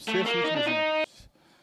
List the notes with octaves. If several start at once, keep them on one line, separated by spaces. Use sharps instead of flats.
A3
A#3
D#4
D4
D#4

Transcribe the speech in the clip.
sexto e último exemplo.